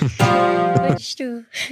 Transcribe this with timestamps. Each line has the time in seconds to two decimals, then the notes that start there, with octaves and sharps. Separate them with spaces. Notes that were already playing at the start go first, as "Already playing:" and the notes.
0.19 F3 G3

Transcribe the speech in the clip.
Ich du